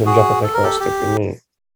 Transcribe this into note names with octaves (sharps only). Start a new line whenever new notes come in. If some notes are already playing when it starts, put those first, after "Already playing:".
F#4 G#4
A4
A#4
G4 A4
G4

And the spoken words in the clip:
sono già per le coste, quindi